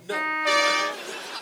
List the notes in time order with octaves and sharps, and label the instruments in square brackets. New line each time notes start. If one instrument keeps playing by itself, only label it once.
[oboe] D#4
[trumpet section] D5